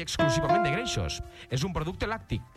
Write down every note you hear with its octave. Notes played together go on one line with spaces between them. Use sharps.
E4
F4